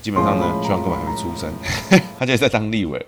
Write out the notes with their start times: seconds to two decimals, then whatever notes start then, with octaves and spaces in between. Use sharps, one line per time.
0.16 A2 F3 G#3 C#4 C6
0.41 B5
0.65 A#5
0.89 B5
1.07 A#5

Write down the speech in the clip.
基本上呢，希望根本还没出生，他就在当立委。